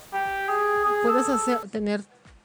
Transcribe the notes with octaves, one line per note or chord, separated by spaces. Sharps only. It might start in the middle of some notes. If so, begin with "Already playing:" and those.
G4
G#4
G#4
A4
A4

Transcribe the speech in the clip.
Puedas hacer, tener,